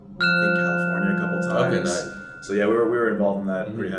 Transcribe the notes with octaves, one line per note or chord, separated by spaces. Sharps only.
F3 F6 F#6 E7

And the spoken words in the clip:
I think California a couple times. Okay, nice. So yeah, we were, we were involved in that pretty Mhm.